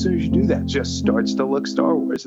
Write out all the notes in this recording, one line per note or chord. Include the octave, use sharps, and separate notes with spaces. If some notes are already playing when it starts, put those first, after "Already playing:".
Already playing: E2 C3 F3 A3 C4
E2 C3 F3 A3 C4
G#3 C4 E4
G#3 C4 E4